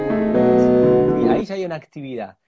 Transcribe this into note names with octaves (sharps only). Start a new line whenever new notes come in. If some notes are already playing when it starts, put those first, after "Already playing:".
Already playing: C4 D#4 G#4
A3
B2 F#3
B3
D3
D3
A#2